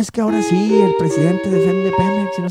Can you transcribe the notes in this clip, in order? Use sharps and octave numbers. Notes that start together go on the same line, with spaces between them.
E4 G#4
G4 A#4
E4 C#5
G4 C#5
A#5